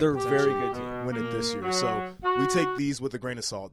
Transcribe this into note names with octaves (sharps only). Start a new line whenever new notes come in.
G4
B2
A#3
F#3
F#4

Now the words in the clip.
They're a very potentially good team. Win it this mm-hmm. year, so we take these with a grain of salt.